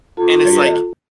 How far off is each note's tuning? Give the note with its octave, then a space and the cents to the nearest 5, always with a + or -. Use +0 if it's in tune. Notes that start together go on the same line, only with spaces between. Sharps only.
F4 +25 A4 +0 A5 +45